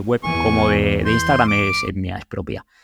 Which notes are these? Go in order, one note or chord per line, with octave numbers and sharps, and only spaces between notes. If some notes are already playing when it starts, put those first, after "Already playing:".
E2 E3 G#5 C#6
C6 G6
D6 D7